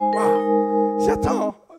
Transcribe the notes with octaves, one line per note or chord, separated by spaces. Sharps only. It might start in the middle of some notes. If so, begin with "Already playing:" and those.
Already playing: G#3 D#4 C5 G#5
A#4
G#3 D#4
G#3 C4 D#4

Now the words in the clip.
Waouh Dis attends,